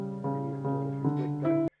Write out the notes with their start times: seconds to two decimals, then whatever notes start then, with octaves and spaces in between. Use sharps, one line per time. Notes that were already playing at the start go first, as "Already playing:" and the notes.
Already playing: C#3 G3
0.24 C#3
0.64 C#3
1.04 D3
1.45 E4